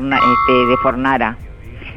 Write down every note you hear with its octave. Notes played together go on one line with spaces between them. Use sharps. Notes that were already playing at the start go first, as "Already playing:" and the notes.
C#6 D6 E6 C7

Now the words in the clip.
este, de Fornara,